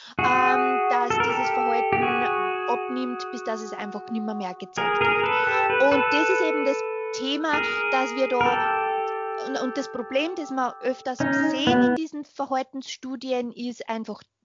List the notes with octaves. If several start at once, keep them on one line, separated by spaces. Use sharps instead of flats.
F#4 G#4
A4
A#4
G4 A4
G4
F#4 G#4
G#4 A#4
G#4 A#4
A4 B4
G4 A4
B4
A4 B4
G#4 A#4
A#4
G4 A4
C#4 D#4
B3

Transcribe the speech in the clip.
ähm, dass dieses Verhalten abnimmt, bis dass es einfach nimmer mehr gezeigt wird. Und das ist eben das Thema, dass wir da und, und das Problem, das wir öfters sehen in diesen Verhaltensstudien, ist einfach